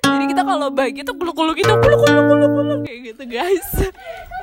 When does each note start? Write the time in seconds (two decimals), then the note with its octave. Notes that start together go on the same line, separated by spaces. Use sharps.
0.04 C#4
1.63 A#2
2.07 D4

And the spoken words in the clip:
Jadi kita kalau bagi tuh kulu kulu gitu, kulu kulu kulu kulu kayak gitu guys.